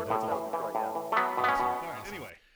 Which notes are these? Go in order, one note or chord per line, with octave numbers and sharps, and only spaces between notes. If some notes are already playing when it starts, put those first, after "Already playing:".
Already playing: A3
A2
E3
E3
A2
E3
A3
F#3 B3
B2
B3
C#4
B2